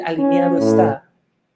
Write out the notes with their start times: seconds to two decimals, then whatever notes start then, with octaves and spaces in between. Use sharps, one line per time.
0.18 C#4
0.58 A2